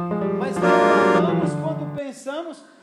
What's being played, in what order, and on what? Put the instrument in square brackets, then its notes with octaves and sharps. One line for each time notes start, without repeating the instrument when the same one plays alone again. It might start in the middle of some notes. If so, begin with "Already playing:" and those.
Already playing: [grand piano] F3
G#3
G3
F3
[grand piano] F#3 [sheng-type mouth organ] A#3 D4 F4 A#4
[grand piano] G#3
G3
F#3
F3
E3
D3